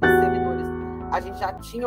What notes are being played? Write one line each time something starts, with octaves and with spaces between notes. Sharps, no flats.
E2 F#4 G4 F#5 F#6 A6